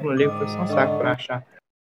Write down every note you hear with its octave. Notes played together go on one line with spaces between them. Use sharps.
G#2 D#3 G#4 D#5 D6
D3 D#5 C#6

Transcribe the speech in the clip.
que no livro foi só um saco pra achar.